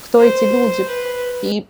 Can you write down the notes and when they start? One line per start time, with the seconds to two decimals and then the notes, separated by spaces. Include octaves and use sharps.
0.18 C5
0.88 B4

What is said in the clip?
кто эти люди. И